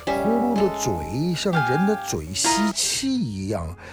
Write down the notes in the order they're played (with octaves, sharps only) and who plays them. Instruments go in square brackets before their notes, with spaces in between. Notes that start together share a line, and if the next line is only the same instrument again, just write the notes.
[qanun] G3 C#4 E5
G#3 A4
[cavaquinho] G4 F5 G#5
[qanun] E4 A#4 D#5 [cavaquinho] F4 A#5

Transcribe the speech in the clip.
葫芦的嘴像人的嘴吸气一样，